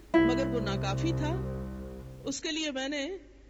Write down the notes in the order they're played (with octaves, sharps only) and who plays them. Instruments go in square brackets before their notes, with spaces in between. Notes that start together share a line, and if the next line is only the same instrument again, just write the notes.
[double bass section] C2 [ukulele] E4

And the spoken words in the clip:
مگر وہ ناکافی تھا۔ اس کے لیے میں نے